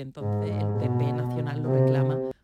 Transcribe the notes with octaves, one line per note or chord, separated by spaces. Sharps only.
G#2
G#2
B2
C3